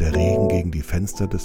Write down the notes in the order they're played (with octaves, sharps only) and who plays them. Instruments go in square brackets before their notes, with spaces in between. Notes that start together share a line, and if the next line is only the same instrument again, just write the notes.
[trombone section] B2 F#3 A3